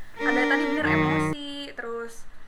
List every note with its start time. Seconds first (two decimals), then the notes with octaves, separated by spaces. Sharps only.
0.17 D4 A#4
0.83 F#2 D#3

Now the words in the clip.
ada tadi bener emosi terus